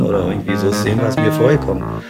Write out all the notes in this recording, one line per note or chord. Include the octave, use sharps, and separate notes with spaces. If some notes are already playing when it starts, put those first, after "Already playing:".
G1
G#2
G#2
G1
C3
D#3
C2
A1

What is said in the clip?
oder irgendwie so ist es jedenfalls mir vorgekommen.